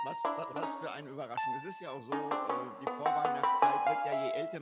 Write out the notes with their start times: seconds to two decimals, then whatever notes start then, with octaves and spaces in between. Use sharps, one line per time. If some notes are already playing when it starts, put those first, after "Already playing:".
Already playing: A#5
0.25 D4 E4
0.56 D4
0.62 C#4 D#4
1.37 A5
2.12 C#4 D#4
2.31 C4 D4
2.49 B3 C#4
2.87 B3
3.06 C4 F#5
3.25 B3
3.43 C4 B5
3.62 C4 D4 G#5
3.87 F5
4.12 E5